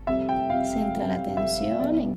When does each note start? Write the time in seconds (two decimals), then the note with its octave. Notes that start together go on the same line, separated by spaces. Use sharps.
0.07 F2 C3 G3 E5
0.29 G5
0.50 F2 C3 G3 F5
0.93 F2 C3 G3
1.37 F2 C3 G3 E5
1.80 B1 B2 B3 D5